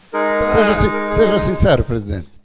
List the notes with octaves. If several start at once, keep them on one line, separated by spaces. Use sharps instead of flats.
G#3 D#4 G#4 A#4
G#4
A#4
G#4
G#4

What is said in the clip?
Tá. Seja, seja sincero, presidente.